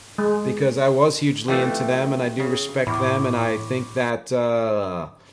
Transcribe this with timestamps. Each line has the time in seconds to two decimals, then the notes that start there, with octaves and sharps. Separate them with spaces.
0.18 G#3
1.48 F2 E3 A3 G4 E5 G5
2.40 C#3
2.87 E2 A2 B5 C#6 D6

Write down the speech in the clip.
because I was hugely into them and I do respect them. And I think that uh,